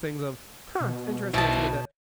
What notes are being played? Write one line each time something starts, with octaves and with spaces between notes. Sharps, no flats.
B2
B1 B2 E4 C5 A5